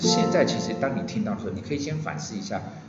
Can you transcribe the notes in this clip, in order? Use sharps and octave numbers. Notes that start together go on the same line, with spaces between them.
F3 G3 A#3 F4 A4